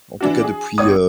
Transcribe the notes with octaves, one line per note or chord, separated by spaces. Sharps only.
E3 D4 F#4
G#4
G1 C#5 D#6